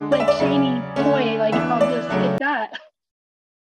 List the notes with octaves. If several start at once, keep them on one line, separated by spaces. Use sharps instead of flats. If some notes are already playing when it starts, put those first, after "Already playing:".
Already playing: D3 G#3 D4
D5
E5
D5
C#3 F#3 C#4
D3 A3 C#4
E3 B3 D4 E5
D5
C#3 F#3 A3 D4